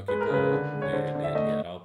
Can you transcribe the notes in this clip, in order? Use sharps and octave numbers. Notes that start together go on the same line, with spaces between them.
G#3 B4
A#4
C#3 B4
D3
G#3
C#5
D3 C5
D3
E5
A3 D#5